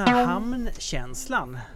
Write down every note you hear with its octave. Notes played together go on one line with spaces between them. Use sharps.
B3